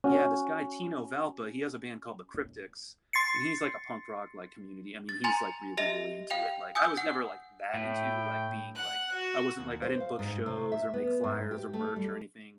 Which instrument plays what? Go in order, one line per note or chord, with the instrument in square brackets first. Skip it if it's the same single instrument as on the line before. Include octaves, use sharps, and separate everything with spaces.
[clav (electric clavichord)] C#4 F#4
[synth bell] C6 A6 C7 C#7
[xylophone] A6
G#5 A#5 C6 A6 F7
G4 D#5 E5 A#6 F7
F5 G5 F7
G#5 D#6 E6 G6
F#5
[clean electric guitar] A2 [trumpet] G5
[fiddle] F#5 F#6
F#4
[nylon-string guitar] D#2
C5
F5
G#2
C3
E5
B3
G#2
G4
A3
G3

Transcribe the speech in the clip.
yeah, this guy Tino Valpa, he has a band called the Cryptics, and he's like a punk rock like community. I mean, he's like really really into it. Like I was never like that into like being like I wasn't like I didn't book shows or make flyers or merch or anything.